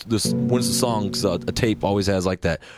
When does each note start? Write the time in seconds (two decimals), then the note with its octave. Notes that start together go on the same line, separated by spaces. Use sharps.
0.25 C3 F#3 A#3 F#4 A4 B4